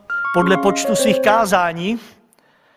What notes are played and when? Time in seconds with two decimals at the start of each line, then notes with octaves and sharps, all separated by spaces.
0.10 F6
0.25 C#6
0.39 C#4 G#4 C6
0.55 F5
0.69 D#5
0.85 C#5
0.99 C4 C5